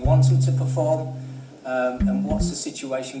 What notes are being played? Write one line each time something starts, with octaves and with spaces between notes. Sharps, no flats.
C3
G3
G3
F3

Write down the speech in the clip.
want him to perform? Um, and what's the situation